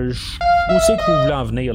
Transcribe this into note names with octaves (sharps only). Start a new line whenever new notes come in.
F5
E5
D#5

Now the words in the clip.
où c'est que vous voulez en venir?